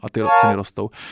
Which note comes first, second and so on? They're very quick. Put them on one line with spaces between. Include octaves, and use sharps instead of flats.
C#5 G#5 A5 F5 A#4